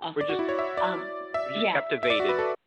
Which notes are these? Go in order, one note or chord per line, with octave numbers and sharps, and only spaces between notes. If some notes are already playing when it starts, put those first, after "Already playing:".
D5
F#4
E4
C#5
E5
D5
E5
E5
D5
F#4
B4
A4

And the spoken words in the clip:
We're just um, we're just yeah. captivated.